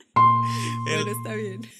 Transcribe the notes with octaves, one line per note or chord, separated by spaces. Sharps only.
A#2 C6